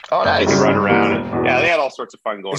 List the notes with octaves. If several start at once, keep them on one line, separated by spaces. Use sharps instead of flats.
F#1 G6
F#2 C#3 G3
G2
E3 G3 A#3
E1
E2 B2